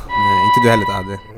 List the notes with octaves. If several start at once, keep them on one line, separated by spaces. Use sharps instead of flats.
B5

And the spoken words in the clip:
Nej, inte du heller Ade? Nej,